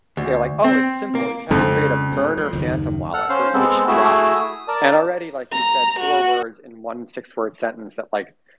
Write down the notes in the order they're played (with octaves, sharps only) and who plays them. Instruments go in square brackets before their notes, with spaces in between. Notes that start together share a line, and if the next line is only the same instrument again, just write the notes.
[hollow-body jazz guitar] D2
C4
A#3
[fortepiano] F2 [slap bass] C#3 G#3 D4
[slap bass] B2 G#3
F3
F#1 D#2 D#3
[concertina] A4 F#5 F6
C#4 C5 F5
G#3 B3 C4 A4
A3 E4 F#4 G#4 E5
D#6
A#4 D5 A5
[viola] A#5
F#4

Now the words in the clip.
they're like, oh, it's simple. You just have to create a burner phantom wallet for each drop, and already like you said, four words in one six word sentence that like